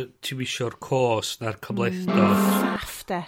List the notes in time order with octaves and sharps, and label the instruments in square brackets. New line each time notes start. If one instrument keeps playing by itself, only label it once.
[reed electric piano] G3 E5 D6 [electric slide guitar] A#3 G#4 A4 [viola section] C4 F4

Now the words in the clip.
ti'n isio'r cos na'r cymlethdod. Mm, ffaff de.